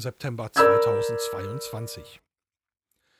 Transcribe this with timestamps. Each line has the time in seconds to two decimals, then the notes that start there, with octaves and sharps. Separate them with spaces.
0.56 A#4 D5 B5 E6 G6 G#6